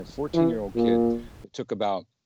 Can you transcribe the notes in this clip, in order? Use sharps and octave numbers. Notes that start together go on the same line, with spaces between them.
E3
A#2